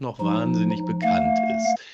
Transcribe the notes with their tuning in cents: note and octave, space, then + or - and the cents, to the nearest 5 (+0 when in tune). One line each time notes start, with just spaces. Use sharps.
F3 +0 D#4 +0
A3 +25 F5 +35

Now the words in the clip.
noch wahnsinnig bekannt ist.